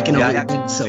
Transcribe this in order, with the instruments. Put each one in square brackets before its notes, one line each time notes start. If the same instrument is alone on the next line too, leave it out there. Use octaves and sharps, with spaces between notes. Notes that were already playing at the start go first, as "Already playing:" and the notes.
Already playing: [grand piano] A2 [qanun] G3 A#3 C4
[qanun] C4